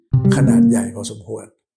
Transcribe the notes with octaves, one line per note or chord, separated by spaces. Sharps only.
C3
G3
C#3
A#3